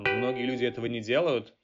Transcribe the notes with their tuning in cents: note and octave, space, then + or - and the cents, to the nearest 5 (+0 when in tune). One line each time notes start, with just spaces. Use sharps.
G4 -15 B4 +0